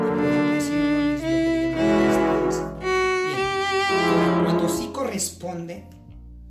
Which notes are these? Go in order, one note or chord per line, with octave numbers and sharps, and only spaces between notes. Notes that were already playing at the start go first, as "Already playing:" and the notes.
Already playing: D3 F#3 A#3
D4
D4
E4
E3 G#3 C#4 E4 F#4
F#4
G4
F3 G#3 C#4 E4